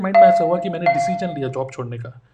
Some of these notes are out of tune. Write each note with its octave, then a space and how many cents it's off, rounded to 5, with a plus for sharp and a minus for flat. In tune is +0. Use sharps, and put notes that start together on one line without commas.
F5 -40
F5 -20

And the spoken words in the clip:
माइंड में ऐसा हुआ कि मैंने डिसीज़न लिया जॉब छोड़ने का?